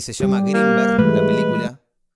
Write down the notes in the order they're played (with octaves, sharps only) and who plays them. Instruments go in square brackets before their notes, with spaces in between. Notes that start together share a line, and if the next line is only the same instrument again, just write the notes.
[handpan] G3 G4
[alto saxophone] A#3
[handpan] E3 G#3 A3 [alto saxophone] B4